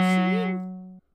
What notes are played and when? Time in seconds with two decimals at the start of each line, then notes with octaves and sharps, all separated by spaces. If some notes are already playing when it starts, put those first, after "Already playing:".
Already playing: F#3